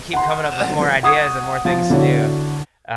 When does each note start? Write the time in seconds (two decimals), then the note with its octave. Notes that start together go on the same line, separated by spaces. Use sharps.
0.13 F#5 C6
1.03 F#5 C#6 D#6 G#6
1.65 F3 A6
1.90 D3 E4 F#4 C#5